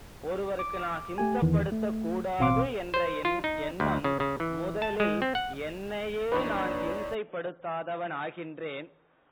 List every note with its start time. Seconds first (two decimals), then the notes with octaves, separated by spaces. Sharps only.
0.59 D6
1.18 A3 G4 G#5
1.42 E2 D#3 E3
1.72 A3
2.39 A1 B2 C4 F5 C6 D6
2.94 C5
3.25 F4
3.44 D#4
3.80 D2
4.04 C#3
4.20 C#3
4.40 E3
4.82 A5
5.00 G#3
5.22 C4
5.35 F#5
6.32 A#1 E2 D#4 B4 C#5 D5